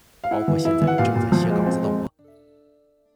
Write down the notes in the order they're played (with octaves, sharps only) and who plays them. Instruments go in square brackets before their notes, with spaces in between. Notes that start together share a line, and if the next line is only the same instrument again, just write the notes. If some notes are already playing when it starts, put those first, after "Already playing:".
[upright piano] F5
E4 F#5
E3
E4
E3
F#5
A#2 F5
A#2
F3
G#3
C4
G#3